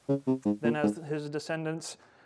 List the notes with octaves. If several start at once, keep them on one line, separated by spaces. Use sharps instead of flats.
C#3
C3
G#2
A#2
G#2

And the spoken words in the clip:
Then, as his descendants,